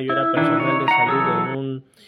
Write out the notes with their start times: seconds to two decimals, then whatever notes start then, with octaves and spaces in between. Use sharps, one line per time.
0.10 E4
0.37 D#3 E3 D4 E4
0.57 D#4 C#5
0.88 F#5 A#5
1.06 E3 F#3 G#4 A4 E6